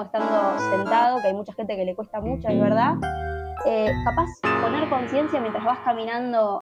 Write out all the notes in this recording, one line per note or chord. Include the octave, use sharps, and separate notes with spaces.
G#3 C#4 D4 E4
A2 B4
A3 D4 E4 F6
G#5
D2 E3
A#2 D#3 F#3 A3 C4
D#2 G4 F5 F#5 G6
B4 G#5 E6
A1 E2 B2 A5 A#6 B6
F#2 A#2 G#4 D#6 A6 E7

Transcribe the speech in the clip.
estando sentado, que hay mucha gente que le cuesta mucho, es verdad, eh, capaz poner conciencia mientras vas caminando